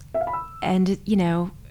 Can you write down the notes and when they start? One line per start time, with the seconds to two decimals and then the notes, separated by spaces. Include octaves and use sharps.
0.14 E5
0.21 F5
0.27 B5
0.33 E6